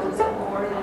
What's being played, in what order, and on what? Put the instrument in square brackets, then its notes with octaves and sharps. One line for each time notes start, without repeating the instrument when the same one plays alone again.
[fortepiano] A4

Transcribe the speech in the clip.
bit more than.